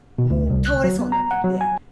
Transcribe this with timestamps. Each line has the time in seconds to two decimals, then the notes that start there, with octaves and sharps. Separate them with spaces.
0.18 B2
0.30 D2
0.50 C2
0.66 F#6
0.84 F#3
0.99 B3
1.12 A#5
1.31 F#5
1.44 F#3
1.61 G#5